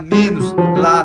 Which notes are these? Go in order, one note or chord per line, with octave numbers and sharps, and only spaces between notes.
G#3
F#3
F3
F#3